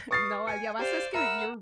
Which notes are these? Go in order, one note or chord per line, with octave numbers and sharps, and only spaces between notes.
B4 C#6 D#6 F6 A6 C7
G#5 C#7
G4 C5 D5 F5
A#4 E5 F#5 A#5 B5 E6 F6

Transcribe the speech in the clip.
No, al llavazo es que you're